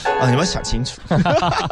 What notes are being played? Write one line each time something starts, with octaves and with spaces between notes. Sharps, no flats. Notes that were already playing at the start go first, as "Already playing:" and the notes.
G#4 B4 C#5 F#5 G#5 A5